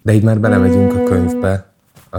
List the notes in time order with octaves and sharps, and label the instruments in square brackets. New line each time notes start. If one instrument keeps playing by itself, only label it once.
[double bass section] B3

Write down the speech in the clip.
De így már belemegyünk a könyvbe,